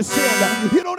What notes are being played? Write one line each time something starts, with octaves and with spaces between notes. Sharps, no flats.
G3 B3